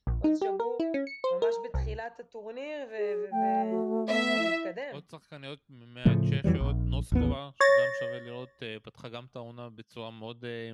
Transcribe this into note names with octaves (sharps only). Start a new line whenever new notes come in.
A#1
D#4
G4
A#4
E4
C#4
C#7
C5
A#4
C2
G#4
A3 G5
F#4
B3 E5
E4
A2 C#3 F3 A3
F2 E3 F#3 G3
A#1
A1 D#2 B3
C#5 A6 A#6